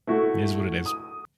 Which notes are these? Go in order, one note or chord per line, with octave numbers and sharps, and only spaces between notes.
A3 E4 F#4
D#6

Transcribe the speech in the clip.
it is what it is.